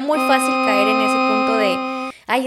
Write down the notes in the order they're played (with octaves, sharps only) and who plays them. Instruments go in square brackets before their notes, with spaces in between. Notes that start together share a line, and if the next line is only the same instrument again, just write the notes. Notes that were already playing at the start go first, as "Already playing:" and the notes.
[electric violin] C4 D#6